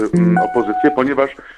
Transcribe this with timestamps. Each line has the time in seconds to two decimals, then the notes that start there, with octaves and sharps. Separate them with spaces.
0.13 F3
0.36 F#5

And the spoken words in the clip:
em, opozycję, ponieważ